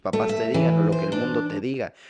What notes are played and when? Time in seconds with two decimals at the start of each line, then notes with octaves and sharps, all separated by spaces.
0.13 A3
0.29 E5
0.54 E3
0.92 C5
1.12 D4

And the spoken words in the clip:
papás te digan o lo que el mundo te diga.